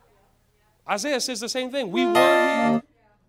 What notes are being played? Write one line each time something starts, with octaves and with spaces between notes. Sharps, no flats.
F4
D5 D#5 F5 A5
D#2 A#3